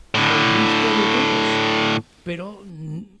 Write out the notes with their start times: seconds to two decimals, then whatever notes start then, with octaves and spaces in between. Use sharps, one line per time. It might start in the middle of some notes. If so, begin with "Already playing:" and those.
0.15 A2 D3